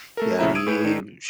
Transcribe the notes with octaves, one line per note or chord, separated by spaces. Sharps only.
A3 A4 A#4
A#1 C#3 A3 E4 E5 A#5
D#6 E6 G#6 D7 D#7
A2 G#4 B4 G6
D#3 D4 D#4